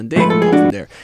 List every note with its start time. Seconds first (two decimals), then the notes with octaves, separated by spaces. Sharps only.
0.16 G#2 F3 A3 B4
0.30 A4
0.42 G#4
0.53 D4 F#4